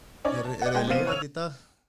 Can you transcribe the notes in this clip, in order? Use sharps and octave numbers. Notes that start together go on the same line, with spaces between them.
C#4 D#4 C#5 D5
A5
D5 F#5
G#3 G5
C3 F3 B3 F5 D#7
C#5 E6 F6 F7